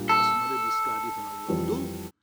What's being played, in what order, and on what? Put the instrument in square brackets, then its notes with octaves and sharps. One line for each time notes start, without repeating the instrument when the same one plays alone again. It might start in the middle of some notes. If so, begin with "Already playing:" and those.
Already playing: [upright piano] A#2 G3 A#3 D4
[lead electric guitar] A4
[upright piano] F2 E3 G3